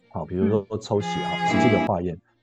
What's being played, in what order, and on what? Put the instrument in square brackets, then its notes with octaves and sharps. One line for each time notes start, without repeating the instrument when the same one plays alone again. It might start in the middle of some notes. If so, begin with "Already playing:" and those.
[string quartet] F3 G#4
[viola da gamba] G2 A#3 E4